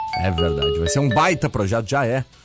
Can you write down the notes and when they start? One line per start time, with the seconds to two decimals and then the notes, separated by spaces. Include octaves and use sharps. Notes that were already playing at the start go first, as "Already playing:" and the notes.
Already playing: A5
0.13 F#5
0.38 G#4
0.62 G#4
0.86 D5
1.11 D5